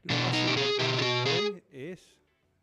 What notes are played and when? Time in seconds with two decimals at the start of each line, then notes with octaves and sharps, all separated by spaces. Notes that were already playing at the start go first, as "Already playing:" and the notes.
0.10 B2 D4
0.33 D#4
0.47 G4
0.57 G#4
0.79 B2 G4
0.99 F4
1.02 F#4
1.26 G#4